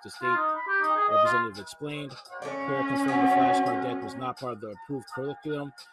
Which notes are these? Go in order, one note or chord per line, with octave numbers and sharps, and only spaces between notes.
F4
D#4
B5
G4
D#4
G#4
D#5
F4
A3 C#4 C#5 D5
B2 F#3